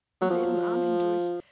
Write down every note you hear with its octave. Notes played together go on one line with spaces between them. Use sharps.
F#3
F3